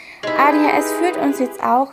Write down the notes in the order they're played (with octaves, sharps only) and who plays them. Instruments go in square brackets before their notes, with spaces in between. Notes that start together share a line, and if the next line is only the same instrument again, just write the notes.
[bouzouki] G#3 E4 [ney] D#4 [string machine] G4 G#4 B4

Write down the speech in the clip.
ADHS führt uns jetzt auch